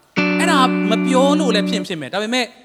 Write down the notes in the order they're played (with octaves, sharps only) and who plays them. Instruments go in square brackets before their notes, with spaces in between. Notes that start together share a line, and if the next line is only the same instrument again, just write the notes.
[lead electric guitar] F#3 D4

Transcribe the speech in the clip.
အဲ့ဒါမပြောလို့လည်းဖြစ်ဖြစ်မယ်ဒါပေမဲ့